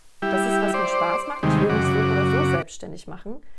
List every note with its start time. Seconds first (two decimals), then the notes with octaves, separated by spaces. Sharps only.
0.22 G3 E4 G4
0.74 C5 D5
1.43 D#2 C3 D#3 G3 G#3
1.69 F#2 C#3 F#4 D6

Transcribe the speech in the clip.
das ist, was mir Spaß macht. Ich will mich so oder so selbstständig machen.